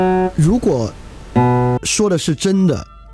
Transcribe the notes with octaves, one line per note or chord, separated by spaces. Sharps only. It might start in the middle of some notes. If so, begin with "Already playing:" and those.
Already playing: F#3
B2